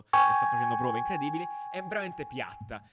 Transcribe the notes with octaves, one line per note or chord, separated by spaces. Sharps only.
G5 G#5 C#6